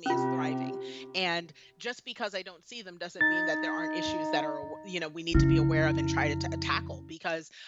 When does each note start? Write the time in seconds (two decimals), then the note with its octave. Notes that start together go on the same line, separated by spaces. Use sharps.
0.06 C3 C#4 F4
3.21 D#4 A6
5.35 F2 C#3 E4